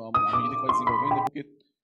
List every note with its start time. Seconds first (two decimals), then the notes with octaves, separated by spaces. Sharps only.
0.14 D#6
0.33 D6
0.69 C6
0.87 B5
1.11 G5